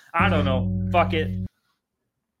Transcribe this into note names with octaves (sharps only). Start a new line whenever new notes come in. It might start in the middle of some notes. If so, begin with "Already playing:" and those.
A1 G2 F#3